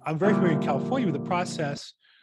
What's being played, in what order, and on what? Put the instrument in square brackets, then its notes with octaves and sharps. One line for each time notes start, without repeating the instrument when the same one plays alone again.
[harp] A#2 D3 F3 G3 E4 F4